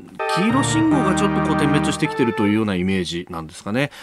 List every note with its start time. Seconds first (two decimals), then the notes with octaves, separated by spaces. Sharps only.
0.19 G4 A4 D#5
0.50 D2 A#2 A#5
0.91 D#2 D#3 G3
2.05 A4